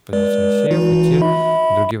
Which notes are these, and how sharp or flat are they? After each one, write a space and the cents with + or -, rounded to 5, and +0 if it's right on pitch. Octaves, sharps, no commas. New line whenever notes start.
G#3 +0 B4 -40 D5 -20
E3 +0 D#4 +20 F#4 -40
E5 -35 B5 +0